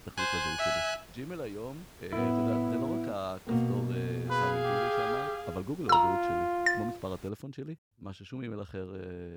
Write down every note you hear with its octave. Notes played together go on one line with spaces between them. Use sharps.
C5 G#5 F#6
E5
A2 B3 E4
B2 A#3 C4
G#4 B4 F5
G4
F4 A#5 E6
A6